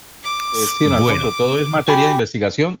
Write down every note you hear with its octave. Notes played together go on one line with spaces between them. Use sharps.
D6
F#4 G4 G#5 B5